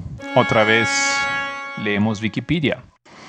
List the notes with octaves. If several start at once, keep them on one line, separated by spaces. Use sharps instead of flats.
C#4 C#5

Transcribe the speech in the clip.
Otra vez leemos Wikipedia.